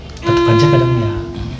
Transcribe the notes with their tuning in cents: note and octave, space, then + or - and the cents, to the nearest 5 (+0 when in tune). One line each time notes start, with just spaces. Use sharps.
F4 -30